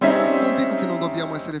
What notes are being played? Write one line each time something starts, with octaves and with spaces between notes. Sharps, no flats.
G3 C4 C#4 D#4 E5